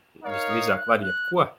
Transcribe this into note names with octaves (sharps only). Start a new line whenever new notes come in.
D#4 A#4 C#5 F5
D#6
F#6
F#6